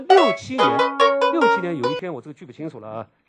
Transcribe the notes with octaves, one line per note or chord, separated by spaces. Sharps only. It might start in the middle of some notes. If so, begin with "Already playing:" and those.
F#5
C#5 E5
C#4 G#4 B4 D#5
B4 D#5
A#4 C#5
B4
A#4
B4